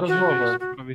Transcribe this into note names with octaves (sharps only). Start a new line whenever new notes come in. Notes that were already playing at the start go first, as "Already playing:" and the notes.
F#4
F#4